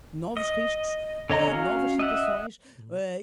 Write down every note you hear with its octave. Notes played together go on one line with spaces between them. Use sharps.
D#5
D3 C#5 D#5 A#5
C#4 F#4 F5
D#5 E5 F#5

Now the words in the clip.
novos riscos, novas situações uhum.